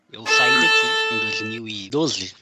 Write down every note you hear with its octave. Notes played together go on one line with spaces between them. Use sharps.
A4